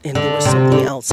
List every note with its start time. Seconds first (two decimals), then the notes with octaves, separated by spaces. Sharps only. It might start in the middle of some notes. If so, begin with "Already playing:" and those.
0.15 D3
0.45 C3
0.72 D3